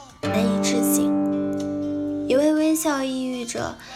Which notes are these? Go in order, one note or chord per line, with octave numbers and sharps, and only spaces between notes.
G2 D3